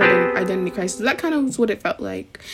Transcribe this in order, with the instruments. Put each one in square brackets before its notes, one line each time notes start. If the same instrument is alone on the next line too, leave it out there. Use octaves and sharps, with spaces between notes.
[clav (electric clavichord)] B3 C4 G4 G#4 B4 A5